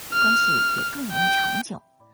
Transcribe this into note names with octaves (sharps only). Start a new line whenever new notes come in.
F6
G5